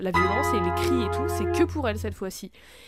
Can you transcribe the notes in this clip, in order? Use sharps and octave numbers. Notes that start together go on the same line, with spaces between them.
F2 F4 G#4 B5 D#6 B6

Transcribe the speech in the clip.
La violence et les cris et tout, c'est que pour elle cette fois-ci.